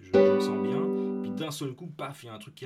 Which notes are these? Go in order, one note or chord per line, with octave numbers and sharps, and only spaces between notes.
G3 B3 D4 G4 B4 C#5